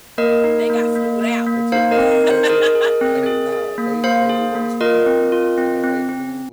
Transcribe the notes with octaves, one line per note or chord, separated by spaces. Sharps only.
A#3 A#4 D#5
D#4
A#3
A#3
A#3
A#3
D#4 C5 F5
A#4 D#5
C4
A#4
D#4
C5
G#4 A#4 D#5
G#4
C4
G#4
G#4
A#3
A#3 C5 F5
G#4
A#3
F4 A#4 D#5
C4
F4
C4
C4
C4